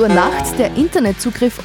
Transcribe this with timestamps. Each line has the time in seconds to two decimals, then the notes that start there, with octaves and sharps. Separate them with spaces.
0.09 F3
0.21 F#3
0.32 C#3
0.44 E2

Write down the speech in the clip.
Uhr nachts der Internetzugriff